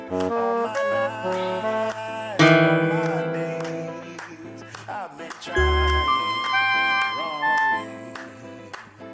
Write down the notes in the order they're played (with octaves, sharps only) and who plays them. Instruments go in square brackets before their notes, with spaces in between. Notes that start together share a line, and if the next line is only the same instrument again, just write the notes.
[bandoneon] F#2
A#3
C#5
F#3
A3
[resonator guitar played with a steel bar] D#3 E3
[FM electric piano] D2 F#4 G#6 [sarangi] C6
[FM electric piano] D6
[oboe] G5
A5